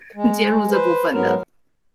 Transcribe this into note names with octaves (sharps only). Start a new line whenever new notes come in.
G#3
B4 C5
G#2 F#3 B3 A#4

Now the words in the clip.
介入这部分的。